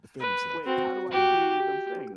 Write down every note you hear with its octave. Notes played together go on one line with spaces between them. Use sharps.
B4
C4 F#4
F#4 G4
G4